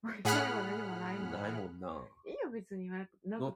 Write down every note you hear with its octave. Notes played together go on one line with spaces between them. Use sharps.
A2 G#4 F#5 B5 F6 F#6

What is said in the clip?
Wi-Fi も何もないもんね。ないもんな。いいよ、別になくても。